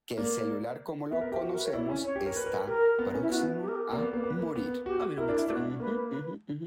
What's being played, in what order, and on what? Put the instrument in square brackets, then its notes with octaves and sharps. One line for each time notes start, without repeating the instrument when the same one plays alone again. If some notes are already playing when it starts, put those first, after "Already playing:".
[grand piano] A#3 [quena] D5
[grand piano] B3 [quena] E5
[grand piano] A#4
G4
F#4
[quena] A#4
B4
C#5
[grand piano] E4 [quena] D5
[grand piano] C#4
[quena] C#5
[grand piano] G4
A#4
B4
A#4
[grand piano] G4 [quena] A#4
[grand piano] B3
C#4
[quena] E4
[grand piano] B3 [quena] F#4
[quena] G4
A#4
G4
[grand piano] A#3 [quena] D5
[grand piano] B3
A#3
[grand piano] B3 [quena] B4
[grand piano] A#3
B3
[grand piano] F#4 [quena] G4
[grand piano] E4 [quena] A#4
[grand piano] D4
E4
[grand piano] D4 [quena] F#4
[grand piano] A#3 [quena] B4
[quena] B4